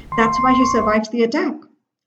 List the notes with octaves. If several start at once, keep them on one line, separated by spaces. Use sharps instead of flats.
D#3 C6
C6
F#2
C#6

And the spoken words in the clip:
that's why she survived the attack.